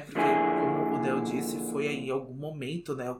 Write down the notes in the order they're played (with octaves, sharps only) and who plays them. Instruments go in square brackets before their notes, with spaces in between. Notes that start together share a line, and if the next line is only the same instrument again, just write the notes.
[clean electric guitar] D#2 A#2 D3 F3 E4 G#4